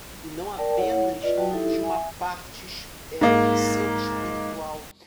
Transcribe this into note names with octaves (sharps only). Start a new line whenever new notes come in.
A#4 D5 G5 A5
E4 C#5 F#5
F4 B4 D5 D#5
F#3 F#4 G5 A5
D#4 E4 G4 A4 E5
E5 G#5
G#2 A#3